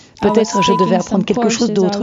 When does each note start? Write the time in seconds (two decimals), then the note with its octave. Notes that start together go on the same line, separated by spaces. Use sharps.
0.20 A5
0.28 B5
0.36 F5
0.44 A5
0.52 B5